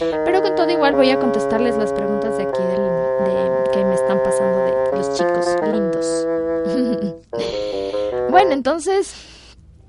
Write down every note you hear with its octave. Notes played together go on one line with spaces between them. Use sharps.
E3
D#3
C#3
C3
C#3
F3
F3
D#3
E3
A#2
G#2
G2
G#2
B2
C3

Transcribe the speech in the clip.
Pero con todo igual voy a contestarles las preguntas de aquí del, de, que me están pasando de los chicos lindos. bueno, entonces,